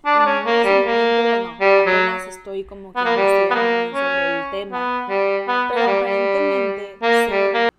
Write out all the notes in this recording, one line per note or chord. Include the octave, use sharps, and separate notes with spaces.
D4
D4
C#4
A#3
G3
A#3
G3
F#3
B3
A#3
G3
B3
A#3
C#4
B3
G3
B3
A#3
G3
G3
A#3
G3
A#3